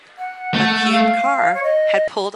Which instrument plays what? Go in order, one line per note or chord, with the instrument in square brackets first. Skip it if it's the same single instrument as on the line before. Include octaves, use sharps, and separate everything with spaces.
[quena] F#5
[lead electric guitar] A3
[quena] F5
C#5
D#5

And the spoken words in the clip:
A cubed car had pulled